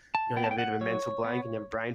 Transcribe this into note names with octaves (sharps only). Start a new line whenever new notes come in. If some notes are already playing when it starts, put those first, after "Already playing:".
A5
B3 G5
A5
G5
F#5
F#3 C#5
B3